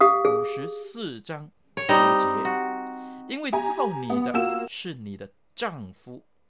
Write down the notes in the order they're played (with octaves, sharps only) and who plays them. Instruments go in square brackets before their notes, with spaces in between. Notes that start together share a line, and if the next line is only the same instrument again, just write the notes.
[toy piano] G4 F5 D#6
G#4
[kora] C#5
G3 C4 D#4
F#4
[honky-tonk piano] G4 G#5 A#5
B3
A#3 F4 F#4 E6 E7